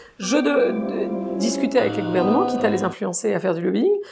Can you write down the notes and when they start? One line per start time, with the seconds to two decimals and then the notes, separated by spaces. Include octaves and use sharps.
0.22 B3 G5 D6
0.59 G3 C4 E4 F4
1.35 C#4
1.77 A1 D#4 F5 F#6
2.16 B3 C5
2.58 G#2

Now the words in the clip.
je de, de, discuter avec les gouvernements, quitte à les influencer à faire du lobbying,